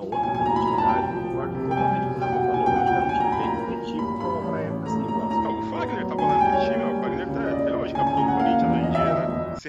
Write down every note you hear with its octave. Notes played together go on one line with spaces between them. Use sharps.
F3
G#5
B1 G#5
G#5
A2 A#5
B5
F3 A#5
A5
C2 G5
F3
C2
C3
G5
G3 G#5
B1
B1 G5
F#5
B1
G#5
C#2 G5
F#5
C#2 G5
F3 G#5
A#5
C#2 B5
A#5
A#3
A#3
G2 B5
G2 B5
A1
A1
A3 A#5
A3 A#5
A2 A#5
A2
B3 A#5
F#3
D3 G#5
G#5
G3 G5
C#5
A#3
G3
C#2
C#3
D#5
C#2 D5
C#2
C#3 G#5
G#5
C#3 A#5
F#5
A#3 F5
E2
F3 D#5
E5
D3 D#5
G1